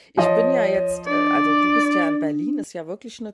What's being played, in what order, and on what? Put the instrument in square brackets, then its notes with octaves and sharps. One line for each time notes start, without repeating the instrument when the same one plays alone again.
[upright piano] F3 D#5 [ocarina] C#5
[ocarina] D4 [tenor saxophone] D5